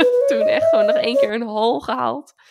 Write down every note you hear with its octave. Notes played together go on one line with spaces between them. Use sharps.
B4
B4
C#5
D#5
E5
D#5
C#5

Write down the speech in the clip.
toen echt gewoon nog één keer een hal gehaald.